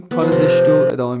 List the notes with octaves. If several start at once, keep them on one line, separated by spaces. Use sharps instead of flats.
B3
F3
C3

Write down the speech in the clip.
کار زشت رو ادامه